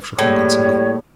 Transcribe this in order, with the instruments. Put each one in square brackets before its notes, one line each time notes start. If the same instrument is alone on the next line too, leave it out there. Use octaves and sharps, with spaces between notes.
[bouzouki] A2 [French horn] G3 [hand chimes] A#3 G#4 A4 [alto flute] C#5